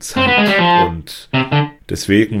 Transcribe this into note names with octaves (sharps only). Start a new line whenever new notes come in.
C4
B3
G#3
G3
F3
C3
D3